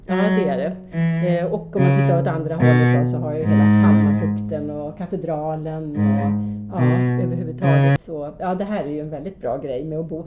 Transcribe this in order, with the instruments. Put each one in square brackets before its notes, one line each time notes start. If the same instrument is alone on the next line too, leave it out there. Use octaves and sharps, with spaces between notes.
[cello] F#3
E3
C#3
B2
G#2
G#2
B2
C#3